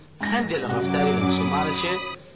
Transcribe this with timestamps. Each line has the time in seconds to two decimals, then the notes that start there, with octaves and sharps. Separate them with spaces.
0.21 G#2 A#6
0.69 F#2 C3 F#3 F#4 D6
1.21 C#4 B5 D#6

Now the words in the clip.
هندي لغفتاري لمسلمان شيء